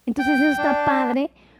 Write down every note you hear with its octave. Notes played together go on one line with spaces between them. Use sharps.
G5
D4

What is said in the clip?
Entonces eso está padre